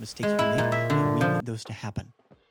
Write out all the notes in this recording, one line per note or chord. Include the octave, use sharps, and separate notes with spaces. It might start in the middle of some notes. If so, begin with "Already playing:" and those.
G#3
E4
A#2
E5
D3
F3